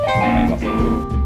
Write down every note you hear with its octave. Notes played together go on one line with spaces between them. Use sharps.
D#5 G5
A#3 C#4 D4 E5 F#5 G#5
A#2 E3 A3 C4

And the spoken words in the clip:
ありますけど、